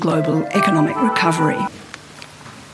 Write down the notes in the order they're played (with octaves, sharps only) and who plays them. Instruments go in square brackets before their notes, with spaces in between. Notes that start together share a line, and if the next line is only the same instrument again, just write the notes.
[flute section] C5 E5
D5 F5
[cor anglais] G4 [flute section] E5 G5
[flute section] G5 B5
[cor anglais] A4 [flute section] G5 B5
[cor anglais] B4
A4
B4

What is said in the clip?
global economic recovery.